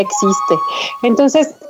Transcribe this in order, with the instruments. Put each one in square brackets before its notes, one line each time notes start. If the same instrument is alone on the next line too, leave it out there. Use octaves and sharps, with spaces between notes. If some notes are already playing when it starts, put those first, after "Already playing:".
[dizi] C6
G#5
C#6
D#6
C#6